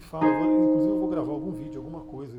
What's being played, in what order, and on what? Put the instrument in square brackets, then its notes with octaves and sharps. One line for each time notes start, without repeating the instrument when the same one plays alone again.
[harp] D#4 G#4 C5